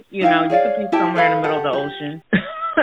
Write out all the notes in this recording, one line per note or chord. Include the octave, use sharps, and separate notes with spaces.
D#4 E4 F5 G5
G#4 C#5 D5 F5
E4 G4 G5 A5
A4 B4 F5 B5
G4 A4 F#5
G4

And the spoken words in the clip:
You know, you could be somewhere in the middle of the ocean.